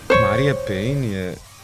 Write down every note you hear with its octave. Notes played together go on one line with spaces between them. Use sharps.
C5 C#5